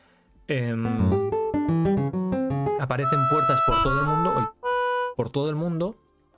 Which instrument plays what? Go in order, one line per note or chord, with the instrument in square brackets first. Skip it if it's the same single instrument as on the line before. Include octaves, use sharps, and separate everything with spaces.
[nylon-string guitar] B3
F#2
G4
A4
D4
E3
G3
C#3
F#3
C4
C#3
G#4
[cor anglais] E5
E4
C#4
A4
B4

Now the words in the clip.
em, aparecen puertas por todo el mundo, hoy, por todo el mundo,